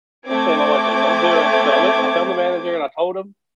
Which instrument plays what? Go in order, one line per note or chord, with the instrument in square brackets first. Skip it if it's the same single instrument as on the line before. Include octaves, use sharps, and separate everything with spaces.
[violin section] A3 C4 D6 G#6